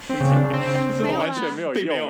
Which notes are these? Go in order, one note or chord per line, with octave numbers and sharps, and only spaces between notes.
C4
C#3
D4
C#3
C4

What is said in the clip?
并没有，这完全没有用。